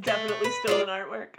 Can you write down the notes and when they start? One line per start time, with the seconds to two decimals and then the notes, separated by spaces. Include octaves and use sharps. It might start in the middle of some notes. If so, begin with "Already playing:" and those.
0.07 A3
0.28 A3
0.44 B4
0.67 G#3 F4 D5